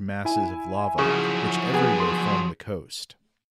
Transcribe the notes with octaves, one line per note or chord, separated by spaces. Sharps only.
E4 G#5
C#3 F3 F#3 C#6
B3 G#4 G#5
C6